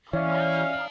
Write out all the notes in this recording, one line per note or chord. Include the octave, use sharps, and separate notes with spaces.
E3 C#4 C#5 D5 E5 F5